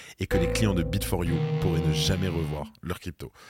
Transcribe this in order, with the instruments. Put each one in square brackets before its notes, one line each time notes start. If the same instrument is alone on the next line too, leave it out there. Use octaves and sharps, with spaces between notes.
[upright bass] A1 [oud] B3 C4
[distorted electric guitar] D2 [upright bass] B2 [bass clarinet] D#3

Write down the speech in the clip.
et que les clients de Bit4You pourraient ne jamais revoir leur crypto.